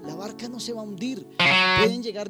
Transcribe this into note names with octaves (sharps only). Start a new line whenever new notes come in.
F3
C#3
F#3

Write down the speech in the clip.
la barca no se va a hundir. Pueden llegar